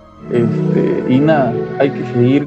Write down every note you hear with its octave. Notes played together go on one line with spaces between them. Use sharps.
D#3 F#3 A3 E5
B4
C#3 E3 A3 A4
F#4
B2 G#3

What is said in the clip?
Este, y nada, hay que seguir